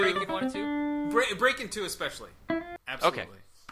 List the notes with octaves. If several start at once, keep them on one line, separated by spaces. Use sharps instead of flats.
E5
D5
E4
C4
D4
E4
F4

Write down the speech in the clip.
breaking one and two. Break, breaking two, especially. Absolutely